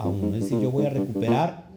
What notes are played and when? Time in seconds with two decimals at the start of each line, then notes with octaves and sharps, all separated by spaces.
0.04 F2
0.22 G#2
0.40 G2
0.52 A#2
0.59 G#2
0.78 G#2
0.97 G2
1.15 G2
1.28 A#2